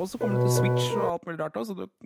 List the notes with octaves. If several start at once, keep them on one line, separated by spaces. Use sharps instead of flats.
B2 B4
B4
G#3 A#4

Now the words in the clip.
Og så kommer det til Switch og alt mulig rart så du,